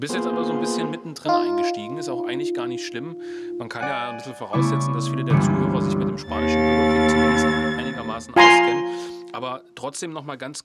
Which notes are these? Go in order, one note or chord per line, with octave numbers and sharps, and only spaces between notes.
A#3 B3 F4 G#4 C5
D#4 F4
D5 F#5 G#5 F#6
C#3 A3 B3 E4 C#6 D6
G1 C#2 G2 E3 A#3 C#7
D#2 A6
F4 G#5 A#5 C6